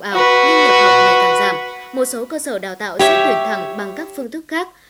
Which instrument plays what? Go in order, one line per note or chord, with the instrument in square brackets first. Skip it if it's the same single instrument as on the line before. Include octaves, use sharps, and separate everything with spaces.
[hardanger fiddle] F#4 B4
[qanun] G4 C#5 E5